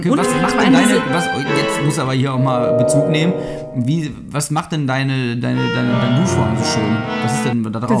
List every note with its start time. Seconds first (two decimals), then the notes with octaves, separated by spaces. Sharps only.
0.18 B3 C4 G#4
0.69 C4 A4 B4
1.07 G5
1.45 E3 G#3 A4 C#5 B5
2.36 D#2 B2 D3 A#4 D#5
5.54 A#4
5.84 C3 G3 G#3
6.23 F#2 C3 F3
6.54 C3 D#3 A#3
7.04 A3 B3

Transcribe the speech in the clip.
Okay, Und was macht denn deine, was, jetzt muss aber hier auch mal Bezug nehmen. Wie, was macht denn deine, deine, deine, dein Duschvorhang so schön? Was ist denn da Der drauf?